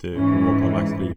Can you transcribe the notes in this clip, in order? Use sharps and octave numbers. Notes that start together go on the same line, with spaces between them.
G#2 E3 C#4